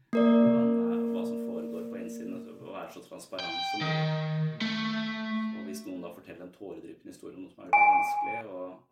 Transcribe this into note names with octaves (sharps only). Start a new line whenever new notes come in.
A#3 A#4 D5
G5
D#3
A3
G#5